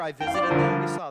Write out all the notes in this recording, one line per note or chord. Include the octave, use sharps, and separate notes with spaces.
G5
F5
D5
C5
G2 D3 F3 F4 A#4